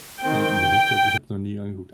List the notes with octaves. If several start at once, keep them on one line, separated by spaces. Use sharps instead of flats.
D#3 C4 G5